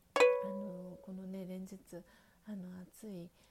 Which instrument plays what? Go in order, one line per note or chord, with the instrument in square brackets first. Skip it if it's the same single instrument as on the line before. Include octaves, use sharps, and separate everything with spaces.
[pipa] B4 C#5